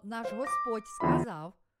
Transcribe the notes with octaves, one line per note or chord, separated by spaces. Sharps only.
C5 F5
D6 A#6
E2 D3 F4 E5 B5